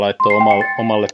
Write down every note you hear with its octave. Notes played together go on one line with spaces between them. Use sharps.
C6
C7
G5
C#7
A6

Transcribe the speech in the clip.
laittoi omalle, omalle